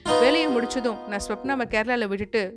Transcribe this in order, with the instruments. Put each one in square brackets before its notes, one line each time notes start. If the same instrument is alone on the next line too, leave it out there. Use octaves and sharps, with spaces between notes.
[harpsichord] B3 D#4 F4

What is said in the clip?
வேலையை முடிச்சதும் நான் ஸ்வப்னாவை கேரளாவில் விட்டுட்டு